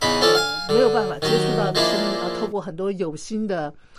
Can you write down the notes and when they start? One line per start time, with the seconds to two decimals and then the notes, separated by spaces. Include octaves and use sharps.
0.02 E2 C#3 D#4 B5
0.21 F3 C#4 A4 D5
0.35 F5 G#5
0.69 D3
1.22 D#3 F#3 G4
1.75 F3 G#3 A#3 D4 E4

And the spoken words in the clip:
呃没有办法接触到的声音啊，透过很多有心的